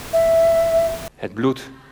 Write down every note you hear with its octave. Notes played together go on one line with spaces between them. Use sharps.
E5